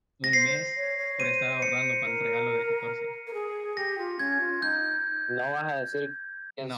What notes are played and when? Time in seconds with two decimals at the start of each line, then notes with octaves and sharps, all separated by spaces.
0.24 A#6
0.33 C5 C7
0.76 C#5
0.98 C#5
1.19 C5 D#7
1.47 C5
1.62 C#7
1.77 C5
2.05 A#4
3.27 A#4
3.34 G#4
3.77 G4 A#6
3.98 F4
4.19 C#4 G#6
4.40 F4
4.62 D#4 G6